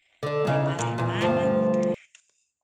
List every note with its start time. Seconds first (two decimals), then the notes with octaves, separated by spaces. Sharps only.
0.23 D3 D4
0.45 E2 C#3 D#4
0.79 A#2
0.98 E2 A#2
1.21 D2 G2 F3